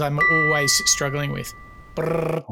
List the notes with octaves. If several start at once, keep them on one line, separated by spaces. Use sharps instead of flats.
D6 B6